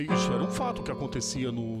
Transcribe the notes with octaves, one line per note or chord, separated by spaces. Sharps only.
A2 F#3 G#4 C5 D5 F#5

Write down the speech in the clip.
isso era um fato que acontecia no,